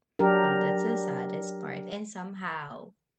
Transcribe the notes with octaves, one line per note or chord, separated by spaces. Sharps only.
F#3 D4 G4 A#4